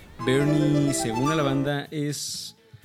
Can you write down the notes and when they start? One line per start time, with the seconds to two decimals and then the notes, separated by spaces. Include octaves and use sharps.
0.19 E3 C6
0.33 G3
0.39 E5
0.46 E4 D5
0.59 C5
0.72 E4 D5
0.86 E5
0.99 G5
1.13 A5
1.25 E4 D6
1.39 C4
1.43 D4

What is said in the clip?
Bernie se une a la banda, es